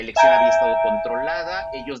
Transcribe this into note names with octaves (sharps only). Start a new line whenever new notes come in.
E5 G#5 A#5 G6 D7